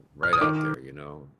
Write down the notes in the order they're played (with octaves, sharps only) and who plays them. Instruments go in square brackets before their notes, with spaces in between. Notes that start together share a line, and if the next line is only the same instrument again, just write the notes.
[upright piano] F6
D#6
D#3 D6